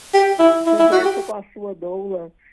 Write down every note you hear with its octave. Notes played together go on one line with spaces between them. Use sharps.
G4
E4
E4
E4
F#4
G4